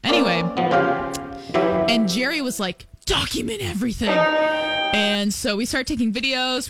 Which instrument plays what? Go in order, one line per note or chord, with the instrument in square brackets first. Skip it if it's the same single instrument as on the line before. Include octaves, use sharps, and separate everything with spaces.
[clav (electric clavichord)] A#3 C4 C#4 D5
F3 B3
C#3 F4 G4 F5 G5
E3 F#3 E4 G4 E5
[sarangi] D#4
G5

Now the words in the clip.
Anyway, and Jerry was like, document everything. And so we start taking videos.